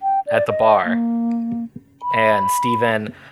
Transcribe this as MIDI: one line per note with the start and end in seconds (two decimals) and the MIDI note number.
0.02 0.20 79
0.27 0.44 74
0.49 0.78 75
0.85 1.64 58
2.02 2.89 83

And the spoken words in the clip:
at the bar. And Steven